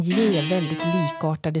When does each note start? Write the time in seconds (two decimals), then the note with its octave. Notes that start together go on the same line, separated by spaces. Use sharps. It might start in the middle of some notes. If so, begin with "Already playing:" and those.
0.12 F#2 C3
0.33 D#3
0.80 E4